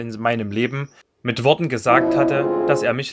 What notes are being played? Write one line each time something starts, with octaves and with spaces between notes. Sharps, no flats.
B2 F3 C#4 E4
D2 G#2 C4 F4 G#4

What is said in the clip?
in meinem Leben mit Worten gesagt hatte, dass er mich